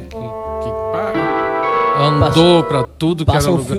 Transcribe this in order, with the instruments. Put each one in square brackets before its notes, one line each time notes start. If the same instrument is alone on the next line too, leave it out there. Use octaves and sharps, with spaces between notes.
[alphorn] A3
[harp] E4 G4 [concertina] B4 E5 B5
[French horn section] E3 A#3 A#4 [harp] C#5